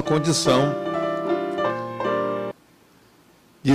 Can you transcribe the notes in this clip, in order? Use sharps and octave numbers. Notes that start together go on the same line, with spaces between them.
E3 D5
G3 D4 F4 D5
E3 D5
E5
D5
G3 D4 F4
D5
A#2 C5
C5
G3 A#3 D4 D5